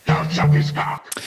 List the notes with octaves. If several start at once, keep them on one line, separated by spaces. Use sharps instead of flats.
D#3
F3
D3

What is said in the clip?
Now suck his cock.